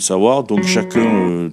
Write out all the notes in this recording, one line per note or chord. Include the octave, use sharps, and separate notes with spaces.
F#3
G3 A#3 B3 D#4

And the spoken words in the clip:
savoir. Donc chacun euh,